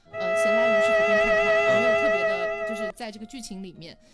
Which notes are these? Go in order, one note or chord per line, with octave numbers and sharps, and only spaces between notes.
G#4 E5